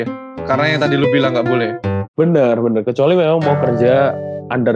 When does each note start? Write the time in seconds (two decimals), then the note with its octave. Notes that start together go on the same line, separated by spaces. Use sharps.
0.06 C4
0.38 E2
0.53 C3
0.85 F4
1.03 B4
1.24 E4
1.46 F4
1.84 G2
3.41 G2 D3 F#3 D5